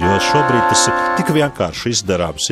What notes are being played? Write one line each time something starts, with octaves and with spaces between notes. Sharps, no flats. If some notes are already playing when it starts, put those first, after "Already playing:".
C4 D4 F4 C#5 A5